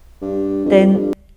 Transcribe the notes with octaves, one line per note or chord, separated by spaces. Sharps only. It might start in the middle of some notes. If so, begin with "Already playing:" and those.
G2
F2
G2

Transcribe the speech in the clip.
Denn